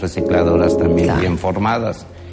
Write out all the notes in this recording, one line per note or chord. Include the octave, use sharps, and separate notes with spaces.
C2 F2 A2 G#3 C#4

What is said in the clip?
recicladoras también bien formadas.